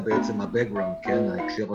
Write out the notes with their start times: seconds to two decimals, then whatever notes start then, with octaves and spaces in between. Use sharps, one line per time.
0.11 A3 B3 D4 F#4 B5
0.76 E5
1.05 A#3 F4 B4 D#5
1.38 D#4 F5